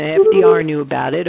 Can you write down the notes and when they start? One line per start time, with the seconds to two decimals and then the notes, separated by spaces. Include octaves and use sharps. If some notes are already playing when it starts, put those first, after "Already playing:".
0.16 G4
0.25 A4
0.34 G4
0.42 A4